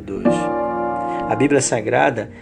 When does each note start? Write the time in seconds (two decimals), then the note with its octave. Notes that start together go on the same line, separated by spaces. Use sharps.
0.25 D#3 F3 C#4 F4 D5 F5